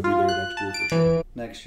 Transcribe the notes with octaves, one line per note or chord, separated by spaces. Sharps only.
F4
F#6
A5
D7
E3